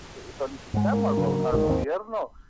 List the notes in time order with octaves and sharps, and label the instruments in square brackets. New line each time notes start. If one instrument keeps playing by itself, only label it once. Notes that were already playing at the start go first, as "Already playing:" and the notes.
[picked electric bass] G#2 G#3
[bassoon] A#3
[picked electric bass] C#3 F#3 D4
[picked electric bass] A#1 E3 G#3 [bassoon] D#3
[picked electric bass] G#1 D#2 C4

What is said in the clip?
eh, solicitamos al, al gobierno